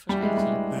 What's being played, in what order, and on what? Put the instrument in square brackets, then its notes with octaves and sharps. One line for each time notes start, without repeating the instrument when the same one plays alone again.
[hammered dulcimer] E3 A3 D4 F#4 [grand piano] G3
[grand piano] G#3
G3